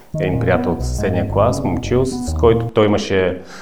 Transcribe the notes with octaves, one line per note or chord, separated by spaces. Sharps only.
D#3
A#2
B3
B1
G#2
G1
C#3
B2
F#1
B3
D#2
A#2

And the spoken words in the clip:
един приятел от съседния клас, момчил, с който той имаше,